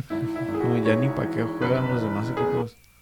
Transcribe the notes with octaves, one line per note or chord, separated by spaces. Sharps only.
G#1 E4
E4
G#1
G#4
F#4
G#2 C#5
E3
F#1 B4
E3
E2 G#4